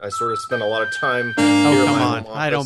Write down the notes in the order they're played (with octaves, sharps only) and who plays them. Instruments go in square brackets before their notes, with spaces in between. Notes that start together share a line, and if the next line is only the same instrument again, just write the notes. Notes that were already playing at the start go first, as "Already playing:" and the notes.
[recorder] E6
G6
[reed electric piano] G#2 D4 [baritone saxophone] A#3 [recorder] G#5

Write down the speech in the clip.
I sort of spend a lot of time. Oh come on! I don't.